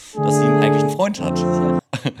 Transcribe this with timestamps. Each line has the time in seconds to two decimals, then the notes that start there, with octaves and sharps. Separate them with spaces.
0.15 D3 A3 D4 G#4
1.15 F2 D3 F3 A3 C4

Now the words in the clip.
dass sie eigentlich einen Freund hat. ja.